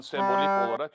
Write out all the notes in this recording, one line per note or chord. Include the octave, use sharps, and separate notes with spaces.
G3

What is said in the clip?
sembolik olarak